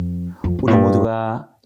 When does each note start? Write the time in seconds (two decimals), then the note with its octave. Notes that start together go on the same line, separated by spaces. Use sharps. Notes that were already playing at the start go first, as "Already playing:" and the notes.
Already playing: F2
0.44 F2
0.59 G2
0.68 A2
0.73 G2